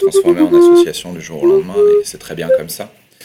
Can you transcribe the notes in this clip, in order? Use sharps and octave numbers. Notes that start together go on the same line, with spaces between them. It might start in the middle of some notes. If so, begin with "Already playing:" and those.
G4
G4
F4
D#4
F4
F4
G4
G#4
C5